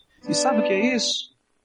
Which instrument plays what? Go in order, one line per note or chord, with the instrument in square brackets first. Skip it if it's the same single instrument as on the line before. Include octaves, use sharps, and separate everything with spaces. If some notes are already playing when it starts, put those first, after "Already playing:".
[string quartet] B3 D4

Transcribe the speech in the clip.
E sabe o que é isso?